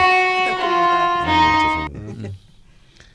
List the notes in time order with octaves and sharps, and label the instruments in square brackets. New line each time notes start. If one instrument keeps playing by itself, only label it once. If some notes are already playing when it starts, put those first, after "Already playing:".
Already playing: [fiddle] F#4
F4
D#4